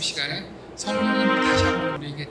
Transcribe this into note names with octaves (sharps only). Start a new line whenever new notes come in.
C4 D#4 A#4